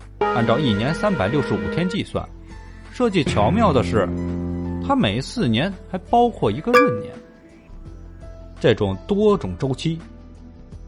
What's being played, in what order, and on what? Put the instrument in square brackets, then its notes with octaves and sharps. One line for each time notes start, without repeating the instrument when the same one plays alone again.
[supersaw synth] G#3 B4 [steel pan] G#4 [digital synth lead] A#4
[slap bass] F2 C3 F3
[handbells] B4 D6 G#6 D7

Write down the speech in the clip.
按照一年三百六十五天计算。设计巧妙的是，它每四年还包括一个闰年。这种多种周期，